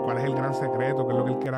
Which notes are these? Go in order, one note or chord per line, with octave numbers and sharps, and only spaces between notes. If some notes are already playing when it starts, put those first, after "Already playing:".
Already playing: C3 D#3 A#3 F4
C3 D#3 A#3 F4
G#3 C4 G4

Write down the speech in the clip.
¿Cuál es el gran secreto? ¿Qué es lo que él quiere